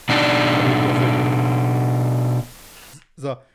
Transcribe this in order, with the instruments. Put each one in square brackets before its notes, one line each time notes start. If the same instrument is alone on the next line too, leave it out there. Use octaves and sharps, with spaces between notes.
[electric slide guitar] B2 D4 D#4 D5